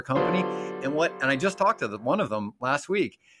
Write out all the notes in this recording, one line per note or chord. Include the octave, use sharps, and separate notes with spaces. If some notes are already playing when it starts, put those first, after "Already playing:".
D3 F#3 G3 B3 F4 C5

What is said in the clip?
company. And what? And I just talked to the, one of them last week